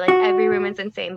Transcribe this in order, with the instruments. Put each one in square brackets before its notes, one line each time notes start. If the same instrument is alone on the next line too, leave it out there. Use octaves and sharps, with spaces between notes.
[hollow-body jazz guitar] F#4